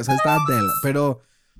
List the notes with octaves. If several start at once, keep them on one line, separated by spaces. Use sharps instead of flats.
G#5
D#5
A5
D6
E6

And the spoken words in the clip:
O sea, está del. Pero,